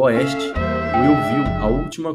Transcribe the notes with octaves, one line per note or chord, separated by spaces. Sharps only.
C#4 A4 E5 F5
E2 G3 A#3 C5 E5
G#3 D4 G5
F1 F3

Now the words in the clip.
oeste, Will viu a última